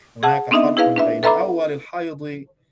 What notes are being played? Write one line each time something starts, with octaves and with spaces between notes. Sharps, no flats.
G#4 F#5 A5
B3 C4 D4 D#4 D#5 E5
E4 G#4 B4 F5
D4 B4 E5
A4 B4 E5 A#5 B5 D6